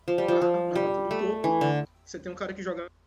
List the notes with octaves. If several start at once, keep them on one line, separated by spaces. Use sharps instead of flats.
F3
G3
F3
F3
G3
A3
E3
D3